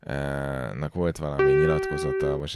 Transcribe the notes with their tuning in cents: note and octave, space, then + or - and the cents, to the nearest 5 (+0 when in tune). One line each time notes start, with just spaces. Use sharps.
G4 -35